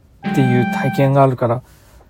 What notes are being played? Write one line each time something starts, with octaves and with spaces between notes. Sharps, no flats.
D3 F#3 G#3 G5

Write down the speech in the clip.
ていう体験があるから、